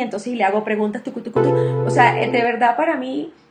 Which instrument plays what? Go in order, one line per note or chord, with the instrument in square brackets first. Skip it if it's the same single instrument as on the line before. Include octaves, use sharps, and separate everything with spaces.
[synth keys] C3 F4 G#4 A4 B4